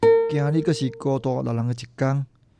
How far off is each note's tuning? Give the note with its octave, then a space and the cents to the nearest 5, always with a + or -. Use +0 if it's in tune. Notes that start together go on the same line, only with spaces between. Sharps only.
A#4 -35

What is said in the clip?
今日阁是孤独老人的一天，